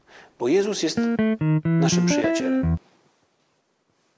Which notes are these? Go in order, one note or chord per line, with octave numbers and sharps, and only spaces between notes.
A#3
A3
D#3
E3
F3
D4
E4
C4
E2